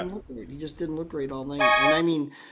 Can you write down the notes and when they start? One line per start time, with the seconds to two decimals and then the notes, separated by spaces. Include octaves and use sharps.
1.60 D#5 G#5 C#6